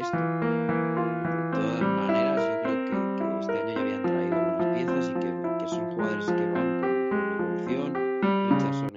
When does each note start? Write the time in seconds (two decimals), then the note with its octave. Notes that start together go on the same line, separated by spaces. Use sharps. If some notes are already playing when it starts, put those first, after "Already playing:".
Already playing: F4
0.13 E3
0.42 A#3
0.69 E3
0.97 F4
1.25 E3
1.52 C4
1.81 G3
2.09 E4
2.37 A#4
2.65 C4
2.92 G3
3.20 E4
3.49 A#4
3.76 C4
4.04 F3
4.32 E4
4.59 F3
4.88 C4
5.15 F3
5.44 E4
5.72 F3
5.99 G#3
6.28 F3
6.55 C4
6.83 G4
7.11 G#3
7.39 F3
7.67 C4
7.95 G4
8.22 G3
8.51 C#3